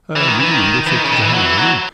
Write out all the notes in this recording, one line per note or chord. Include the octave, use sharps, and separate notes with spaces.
E3
D#3
E3
D#3
E3
D#3
C#3
D#3
E3
F#3
E3
F#3